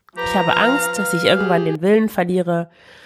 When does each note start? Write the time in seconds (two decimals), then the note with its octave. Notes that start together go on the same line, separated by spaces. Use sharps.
0.17 F3 G4 B4 A#5
0.51 F5
0.97 F5
1.34 G4 G#4